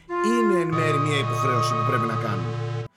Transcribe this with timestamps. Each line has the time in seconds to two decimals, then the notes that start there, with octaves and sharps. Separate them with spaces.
0.09 F4
0.72 A#2 D3 D#5 C#6 D#6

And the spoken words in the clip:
είναι εν μέρη μια υποχρέωση που πρέπει να κάνουμε.